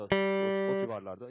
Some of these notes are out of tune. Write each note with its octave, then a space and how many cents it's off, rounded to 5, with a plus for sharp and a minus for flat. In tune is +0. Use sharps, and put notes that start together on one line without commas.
G3 -10